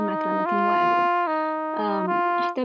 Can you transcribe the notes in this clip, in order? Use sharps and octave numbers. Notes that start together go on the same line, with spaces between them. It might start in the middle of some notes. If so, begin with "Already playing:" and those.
Already playing: D#4
F4
D#4
F4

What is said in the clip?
الماكلة ما كان والو. حتى